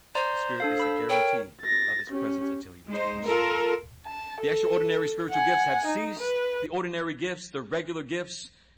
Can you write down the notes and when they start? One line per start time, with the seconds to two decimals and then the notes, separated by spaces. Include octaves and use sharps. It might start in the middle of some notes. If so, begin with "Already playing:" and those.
0.15 C5 D5 A#5 C6
0.60 D4 A4 F5
0.77 A4 B5 E6
1.10 A#4 C#5 G5
1.62 A6 A#6
2.10 C#4 G4
2.90 G#3 D#4 C5
3.26 F4 A4 A#4
4.06 A5
4.40 A4
5.30 F#5 G#5
5.85 D#4
6.18 B4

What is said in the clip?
The Spirit is the guarantee of His presence until He returns. The extraordinary spiritual gifts have ceased. The ordinary gifts, the regular gifts,